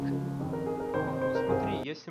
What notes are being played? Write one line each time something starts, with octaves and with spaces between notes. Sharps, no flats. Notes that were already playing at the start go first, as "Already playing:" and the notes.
Already playing: C#2 C#3 F3
F2 D#3
A#4
G#4
A#4
F2 C3 D#3 C5
C5
C5
A#4
C2 C3 D#3 G#4